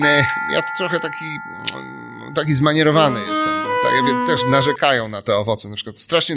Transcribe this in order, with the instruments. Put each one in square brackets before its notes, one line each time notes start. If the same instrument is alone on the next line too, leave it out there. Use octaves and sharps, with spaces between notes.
[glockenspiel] G#5 A5 F6 A6 B6 C#7
[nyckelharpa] G#3
D#4
B4
B3
B4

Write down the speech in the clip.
Ja trochę taki, taki zmanierowany jestem, bo tak, ja wiem, też narzekają na te owoce, na przykład strasznie